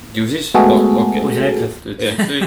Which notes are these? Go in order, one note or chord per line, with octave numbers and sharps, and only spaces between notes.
G#3 A3 B3 F#4 G#4 A4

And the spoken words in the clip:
ju siis, oh,, okei okay. kui sa ütled.